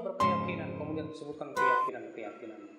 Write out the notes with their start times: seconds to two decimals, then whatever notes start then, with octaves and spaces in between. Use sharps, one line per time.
0.20 F2 G#2 C#3 C6
1.56 F#4 A4 B4 C5 C6